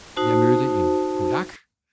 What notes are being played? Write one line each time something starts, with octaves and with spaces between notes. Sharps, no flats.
D#4 F#4 C5 A5